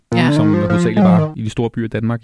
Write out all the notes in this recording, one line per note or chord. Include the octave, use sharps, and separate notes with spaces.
A#2
B2
D3
D#3
F3
F3
G#3
F#3
F3
D#3